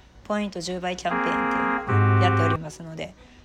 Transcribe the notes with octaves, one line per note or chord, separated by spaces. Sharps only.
A#3 C4 G#4
G#2 C4 F#4 G4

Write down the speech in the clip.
ポイント10倍キャンペーンっていうのを やっておりますので